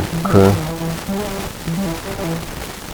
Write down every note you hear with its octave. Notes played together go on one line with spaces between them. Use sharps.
E3
G3
E3
E3
D#3
E3
E3
G3
G#3
G3
E3
G3
E3
G3
G3
E3